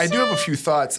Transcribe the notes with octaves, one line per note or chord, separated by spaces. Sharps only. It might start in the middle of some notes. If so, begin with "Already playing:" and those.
D5